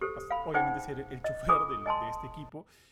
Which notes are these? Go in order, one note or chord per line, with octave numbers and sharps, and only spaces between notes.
G4 A4 C5
F5 B5
D#4 G#4 C5 F#5 G5
D#5
F4 A4 G#5 D6 D#6
D#5 G#5 A5 C6